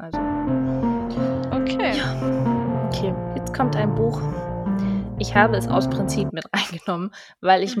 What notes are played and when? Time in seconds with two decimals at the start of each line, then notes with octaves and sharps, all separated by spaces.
0.13 F1 D4
0.31 F1
0.47 C3 C4
0.66 F1
0.82 F1 A#3
1.00 F2
1.17 C3 C4
1.35 F2
1.52 F1 C4
1.70 F1
1.87 F1
2.04 C3
2.22 F1 C4
2.39 C3
2.45 A#3
2.57 F2
2.68 F3
2.74 C3
2.92 A#1
3.09 A#1
3.26 A#1
3.43 A#1
3.61 A#2 D3
3.79 A#2
3.96 A#1
4.13 A#1
4.21 D3
4.31 A#1 F3
4.48 A#1
4.65 A#1 G3
4.82 A#1
5.00 A#1
5.17 A#1
5.35 A#2 A#3
5.52 A#1
5.70 C3 C4
5.87 D2
6.05 D2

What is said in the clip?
Also. Okay. Ja. Okay, jetzt kommt ein Buch. Ich habe es aus Prinzip mit reingenommen, weil ich mhm.